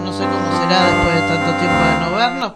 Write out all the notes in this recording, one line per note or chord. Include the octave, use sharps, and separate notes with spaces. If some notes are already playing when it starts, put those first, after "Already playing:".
Already playing: G2
C4
F3
G2 F5
G2
C4
D2
F3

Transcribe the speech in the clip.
no sé cómo será después de tanto tiempo de no vernos,